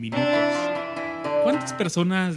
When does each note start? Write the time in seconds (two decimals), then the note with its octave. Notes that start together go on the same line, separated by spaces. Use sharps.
0.12 C3 C4 D4
0.33 E3 E4
0.55 F3 F4
0.75 E3 E4
0.96 E3 E4
1.24 D3 D4
1.53 C3 C4